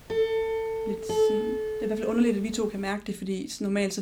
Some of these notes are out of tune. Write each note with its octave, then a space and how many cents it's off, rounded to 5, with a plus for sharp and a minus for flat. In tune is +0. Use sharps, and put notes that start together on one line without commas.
A4 +25
A4 -30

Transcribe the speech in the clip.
Lidt sådan, det er i hvert fald underligt, at vi to kan mærke det, fordi normalt så